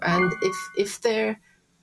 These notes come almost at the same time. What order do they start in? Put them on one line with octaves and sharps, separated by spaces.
C#6 D6 C7 F#6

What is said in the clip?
And if, if their